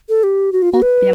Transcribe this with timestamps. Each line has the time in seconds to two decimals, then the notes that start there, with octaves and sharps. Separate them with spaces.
0.09 A4
0.23 G4
0.52 F#4
0.62 F4
0.72 F#4
0.82 B4